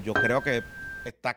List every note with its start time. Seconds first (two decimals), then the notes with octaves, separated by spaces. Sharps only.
0.16 G6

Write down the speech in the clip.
yo creo que está